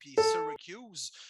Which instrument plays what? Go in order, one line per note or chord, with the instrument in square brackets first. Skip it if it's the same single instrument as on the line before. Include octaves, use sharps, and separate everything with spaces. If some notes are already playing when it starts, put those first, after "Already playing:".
[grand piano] A4